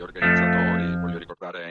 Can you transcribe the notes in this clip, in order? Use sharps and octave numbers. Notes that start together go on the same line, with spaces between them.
F2 F3 A3